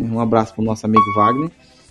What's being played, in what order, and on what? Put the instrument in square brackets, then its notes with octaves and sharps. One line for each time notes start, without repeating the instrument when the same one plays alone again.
[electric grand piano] C#6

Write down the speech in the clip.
Um abraço pro nosso amigo Wagner.